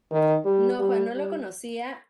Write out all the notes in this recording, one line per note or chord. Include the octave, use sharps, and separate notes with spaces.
D#3
G3
G3
G3